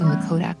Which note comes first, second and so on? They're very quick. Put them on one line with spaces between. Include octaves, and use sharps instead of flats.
G3 E3 C#4 A3 B3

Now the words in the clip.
in the Kodak